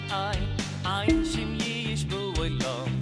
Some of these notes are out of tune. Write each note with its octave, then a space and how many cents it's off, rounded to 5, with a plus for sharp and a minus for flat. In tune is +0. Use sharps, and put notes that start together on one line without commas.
E4 -30